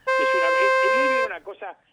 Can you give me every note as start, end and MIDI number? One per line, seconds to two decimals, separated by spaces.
0.07 1.25 72